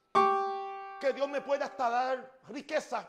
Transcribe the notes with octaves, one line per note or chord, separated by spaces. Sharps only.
G4 C#6 D6